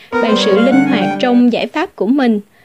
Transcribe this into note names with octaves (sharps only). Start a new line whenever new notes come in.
B3 A#4
G3 C5
C#5
G3
F5
D3 F#5
G#5
G3
G5
G3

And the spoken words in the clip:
bằng sự linh hoạt trong giải pháp của mình.